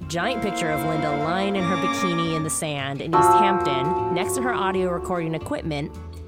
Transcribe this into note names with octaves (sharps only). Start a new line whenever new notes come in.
A#3 E4 C5 F5
A#3 C#4 D6 A#6
F3 F#4 E6